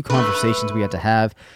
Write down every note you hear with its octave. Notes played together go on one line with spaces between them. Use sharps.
A3 B4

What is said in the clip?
conversations we had to have.